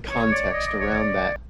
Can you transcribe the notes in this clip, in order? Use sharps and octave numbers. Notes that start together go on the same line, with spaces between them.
C#5
D5
D#5
D5
C#5
D5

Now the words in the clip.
context around that